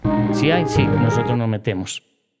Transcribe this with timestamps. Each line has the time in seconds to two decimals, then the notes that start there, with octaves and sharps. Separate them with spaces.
0.04 A#2 G#3 D4 D#4
0.29 G4
0.52 G#4
0.75 G#2 D#3 G3 D4 A#4
0.93 A#4
1.07 A#4
1.12 G#4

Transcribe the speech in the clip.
Si hay, sí, nosotros nos metemos.